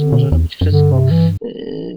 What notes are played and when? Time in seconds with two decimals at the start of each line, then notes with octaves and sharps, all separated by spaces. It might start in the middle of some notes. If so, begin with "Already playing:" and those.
Already playing: D3
0.12 B2
0.32 E2
0.61 F#2
0.71 G2 D3
0.92 C3
1.11 E3